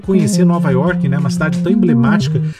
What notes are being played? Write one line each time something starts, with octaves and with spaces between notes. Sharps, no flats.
G#3
F3
A#3
A#3
G#3
C3
D#3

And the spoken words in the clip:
conhecer Nova York, né, uma cidade tão emblemática,